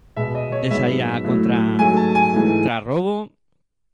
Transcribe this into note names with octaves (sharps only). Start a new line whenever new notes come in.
B2 G#3 B3 E5
D#5
C#5
G#2 F#3 B3 E5
A2 F#3 A3
G#2 F#3 A3 G#5
A5
G#5
G#2 E3 A3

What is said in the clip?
de salir a contra tras robo.